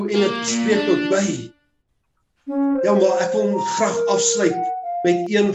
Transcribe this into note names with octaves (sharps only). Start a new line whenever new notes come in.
A#3
A#2
D4
C#4
C5
A#5
A#4
F#5
F5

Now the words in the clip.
en dit spreek tot my. Ja, maar ek wil graag afsluit met een